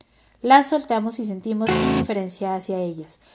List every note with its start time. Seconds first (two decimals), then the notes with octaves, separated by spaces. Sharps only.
1.69 E2 A3 F#4 C5